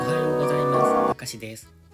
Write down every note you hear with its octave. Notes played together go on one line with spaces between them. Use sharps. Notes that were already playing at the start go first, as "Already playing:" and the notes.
Already playing: F#3 B3 D#4 C#5 D#5
D5
D5
D#3 F#3 A3 C#4 C#5
F#5
F5